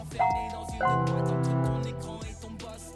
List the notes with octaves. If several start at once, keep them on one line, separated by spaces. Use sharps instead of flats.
F5 F#5 A#5
C3 E3 C5 F#5 C6